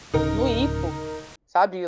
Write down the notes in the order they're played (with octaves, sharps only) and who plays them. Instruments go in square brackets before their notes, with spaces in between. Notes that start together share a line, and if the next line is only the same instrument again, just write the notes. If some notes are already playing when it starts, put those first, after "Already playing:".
[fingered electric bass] D1 C#3 [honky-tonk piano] D#4 A#4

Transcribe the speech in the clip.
no IPO, sabe?